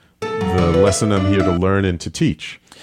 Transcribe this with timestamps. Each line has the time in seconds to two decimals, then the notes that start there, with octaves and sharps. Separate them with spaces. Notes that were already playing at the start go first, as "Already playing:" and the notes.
0.22 A4
0.41 F#3
0.58 D3
0.74 B4
0.87 E5
1.17 D4
1.40 E4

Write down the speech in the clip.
the lesson I'm here to learn and to teach.